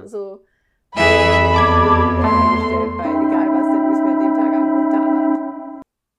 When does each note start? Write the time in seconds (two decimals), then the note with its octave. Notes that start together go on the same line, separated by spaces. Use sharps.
0.97 F2 E3 G#4 E5 B5
1.54 E2 A5 D6 G#6
2.24 A3 C6
3.05 C#4 D#4 E5 G5 B5